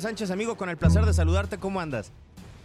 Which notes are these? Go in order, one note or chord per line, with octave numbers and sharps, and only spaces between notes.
E2 E3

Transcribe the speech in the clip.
Sánchez, amigo, con el placer de saludarte, ¿cómo andas?